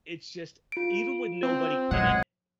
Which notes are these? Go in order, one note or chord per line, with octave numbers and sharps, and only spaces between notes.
F4 D7
C4
B2 F#3 G#3 G#4 F#5